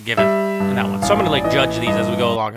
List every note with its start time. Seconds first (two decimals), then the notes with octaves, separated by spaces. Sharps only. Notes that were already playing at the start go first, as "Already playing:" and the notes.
0.17 G3 E5
0.60 G2
1.02 A1 F5
1.34 D5
1.44 E3 D#5
1.87 G2 D#5